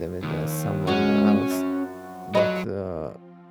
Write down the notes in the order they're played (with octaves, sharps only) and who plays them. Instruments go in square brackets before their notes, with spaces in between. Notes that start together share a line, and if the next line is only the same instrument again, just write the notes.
[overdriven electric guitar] D#2
[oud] G#2 G#3 [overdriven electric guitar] C#4 [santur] F#4
[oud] F#2
[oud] F2 D#5 [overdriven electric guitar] F#3 [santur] B5 C6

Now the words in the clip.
with uh, someone else. But uh,